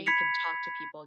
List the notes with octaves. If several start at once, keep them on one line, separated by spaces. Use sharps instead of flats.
B5 G#6 B6 C#7 F7